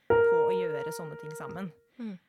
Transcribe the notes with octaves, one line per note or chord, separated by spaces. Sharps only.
A#4 A#5